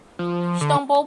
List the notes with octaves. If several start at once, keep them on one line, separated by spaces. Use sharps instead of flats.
F3
D3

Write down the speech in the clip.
estampou